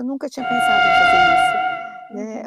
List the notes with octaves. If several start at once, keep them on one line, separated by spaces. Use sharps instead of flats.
F5 F#5